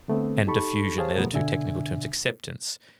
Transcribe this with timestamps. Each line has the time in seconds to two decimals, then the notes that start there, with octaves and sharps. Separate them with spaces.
0.08 D3 A3 B3 C4
0.47 D#4 G4 A4 A5 B5 C#6
0.98 G4 G#4 C5 C#5 F5 A5
1.17 B2 F3 A3 B3 G4 A#4
1.33 B2 D3 D4 E5 G#5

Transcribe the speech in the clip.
and defusion. They're the two technical terms. Acceptance